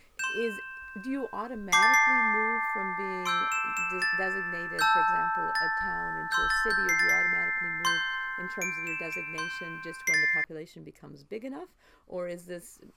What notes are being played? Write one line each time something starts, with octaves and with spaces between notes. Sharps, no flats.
C6 G6 E7
A5 D6 G6 C7
A6
C7
C6 E6 G6 D7
E7
E7
A6
A5 E6 G6
A6
C6 E6 G6
A6
G6
C7
A6
C7
C6 G6
D7
E7
D7
C6 G6
C7
A6